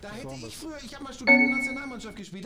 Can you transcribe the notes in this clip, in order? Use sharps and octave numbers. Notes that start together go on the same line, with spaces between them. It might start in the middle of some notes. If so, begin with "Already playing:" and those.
B3 C#4 C#5 C#7